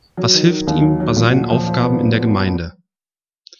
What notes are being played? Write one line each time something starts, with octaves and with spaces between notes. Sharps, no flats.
F#3
D#3
D#3
D#2
F#3
F#3
A#2
F#4
F3
F3
B3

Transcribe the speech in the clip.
Was hilft ihm bei seinen Aufgaben in der Gemeinde?